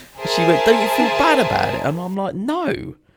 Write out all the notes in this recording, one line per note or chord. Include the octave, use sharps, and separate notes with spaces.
G#4 A#4 C5 E5 G#5 A5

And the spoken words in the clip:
She went, "Don't you feel bad about it?" And I'm like, "No,